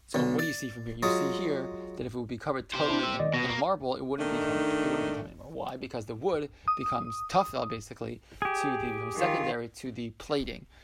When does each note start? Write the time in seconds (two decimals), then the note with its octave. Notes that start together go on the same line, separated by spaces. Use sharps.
0.14 B1 D3
0.39 D5
1.03 F#3 G#3 F4 G#4
2.74 G4 C5
2.86 D4 E4 C6
3.03 E6
3.19 D#3 D5 D#5
3.34 B2 A#6
3.48 A#3
4.19 D#3 A3 D4 D#4
6.68 D#6
8.42 G4 G#4
9.15 D#3 F4